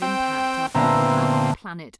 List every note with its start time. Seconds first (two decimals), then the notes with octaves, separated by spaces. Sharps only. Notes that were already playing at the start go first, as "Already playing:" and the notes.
0.02 C4 G5 E6
0.75 A#2 D3 B3 C4 D4 E5 A#5